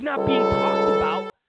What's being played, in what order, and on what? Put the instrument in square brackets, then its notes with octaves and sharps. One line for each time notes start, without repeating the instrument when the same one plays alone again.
[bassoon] C#2 [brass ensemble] G3 A4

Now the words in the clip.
not being talked about